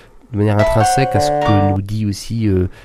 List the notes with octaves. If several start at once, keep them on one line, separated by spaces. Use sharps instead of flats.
E5 A5 B5
C5 C#5 F#5
D3
A#4 D6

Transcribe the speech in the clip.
de manière intrinsèque à ce que nous dit aussi euh,